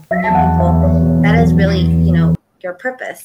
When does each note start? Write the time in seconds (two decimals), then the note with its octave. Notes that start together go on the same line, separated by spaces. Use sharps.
0.11 F#3 E5
0.24 A5
0.29 E2
0.35 F#5
0.47 E2
0.60 E5
0.65 E2
0.83 E2 C#5
1.02 B2
1.19 E2
1.37 F#3
1.55 E3
1.73 E2
1.92 E2
2.09 E2